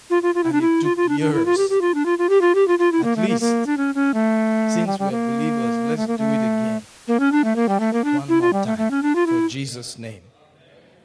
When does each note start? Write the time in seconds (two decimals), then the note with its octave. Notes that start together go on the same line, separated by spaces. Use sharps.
0.10 F4
0.23 F4
0.35 F4
0.44 E4
0.52 D4
0.61 E4
0.84 F4
0.97 F4
1.09 D4
1.20 D4
1.33 E4
1.46 F4
1.57 G4
1.70 G4
1.81 F4
1.94 D4
2.06 F4
2.18 F4
2.29 G4
2.41 F4
2.55 G4
2.68 F4
2.79 F4
2.92 E4
3.04 A#3
3.16 A3
3.29 A#3
3.41 A#3
3.66 D4
3.77 C#4
3.95 C#4
4.14 A3
4.87 G3
4.99 G3
5.11 A#3
5.97 A3
6.08 A#3
6.18 A3
7.08 A#3
7.20 C#4
7.32 D4
7.44 A3
7.56 A#3
7.69 G3
7.80 A3
7.93 A#3
8.04 D4
8.29 E4
8.42 F4
8.53 G3
8.66 A3
8.78 A3
8.91 C#4
9.03 D4
9.15 F4
9.26 E4